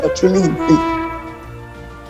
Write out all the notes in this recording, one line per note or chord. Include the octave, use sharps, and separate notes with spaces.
C#5
C5
B4
G4
F#4
E4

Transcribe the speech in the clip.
are truly in faith.